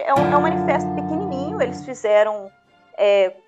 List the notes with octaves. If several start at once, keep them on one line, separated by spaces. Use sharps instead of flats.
F#2 D3 F3 E4 F4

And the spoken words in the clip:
é um, é um manifesto pequenininho, eles fizeram é,